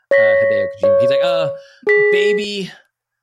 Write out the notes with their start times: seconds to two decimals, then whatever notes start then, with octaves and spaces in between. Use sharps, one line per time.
0.11 C#5 A#6 B6
0.83 C#5
1.87 G#4 B6